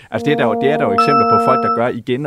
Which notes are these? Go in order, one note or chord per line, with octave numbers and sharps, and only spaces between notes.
A#3
E6